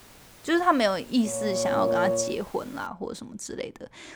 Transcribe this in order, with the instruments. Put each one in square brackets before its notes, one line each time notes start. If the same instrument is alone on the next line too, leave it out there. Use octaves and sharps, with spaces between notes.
[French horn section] A#2 C#5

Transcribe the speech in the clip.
就是他没有意思想要跟他结婚啦，或者什么之类的。